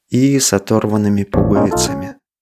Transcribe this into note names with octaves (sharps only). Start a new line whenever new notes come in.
A1 E2 A#2 F3 C#5 D5
A#2 G#3 C4 C#4 D#4 F4
B1 D#4 F4 A4
C#4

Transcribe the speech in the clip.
и с оторванными пуговицами